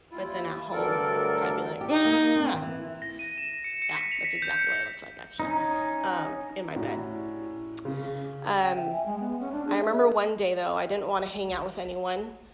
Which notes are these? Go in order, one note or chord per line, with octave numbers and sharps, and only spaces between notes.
D#2 E4 F4
D2 G2 F#3 A4 A#4 D5
G4
A#3
C4
E3
A#6
D#7
E7
C#7
C#7
B6
F7
B6
G6
C#7
C#4 D#4
A2 C#4 F#4 G4 D5 A#5
C#3
G5
E5
G#5
G#3
B3
C#4
D4
G#4
E5
A#4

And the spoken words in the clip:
but then at home I'd be like, ah. yeah, that's exactly what I looked like actually, um, in my bed. Um, I remember one day though, I didn't want to hang out with anyone.